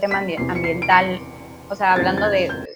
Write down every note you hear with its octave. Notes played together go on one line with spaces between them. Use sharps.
B6
E2 C3 E3 C7
C#7
C7
D7
C#7
G#6
F2 C#3 E3 G#3 C4 A6
A6
G#6
G6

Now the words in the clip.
tema ambiental, o sea, hablando de